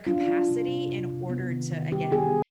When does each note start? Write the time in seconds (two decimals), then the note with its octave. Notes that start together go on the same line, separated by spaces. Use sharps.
0.07 D4 F4
0.28 G3
0.49 C3
0.68 C3
0.90 C3
1.10 C3
1.30 B3
1.51 D#3
1.71 D#3
1.92 G3 G4
2.11 B3 G#4